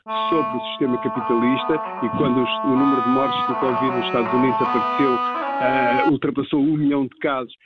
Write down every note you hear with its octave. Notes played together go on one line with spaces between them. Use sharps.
A3
A3
B3
A3
B3
A3
F#3
A3
B3
B3
A3
F#3
A3
F#3
A3
A3
A3
B3
E4
C#4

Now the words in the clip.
sobre o sistema capitalista e quando os, o número de mortes do Covid nos Estados Unidos apareceu, uh, ultrapassou um milhão de casos.